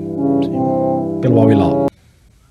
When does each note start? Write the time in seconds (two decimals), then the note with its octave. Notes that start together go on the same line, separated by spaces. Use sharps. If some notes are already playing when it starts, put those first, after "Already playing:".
Already playing: G2 E3
0.17 C#3 C#4
0.53 C3 C4
1.26 C#3 C#4